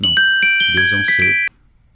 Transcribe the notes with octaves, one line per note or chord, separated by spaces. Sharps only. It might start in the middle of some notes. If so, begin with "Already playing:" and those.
F#7
G6
D7
G7
G#6
B6
D7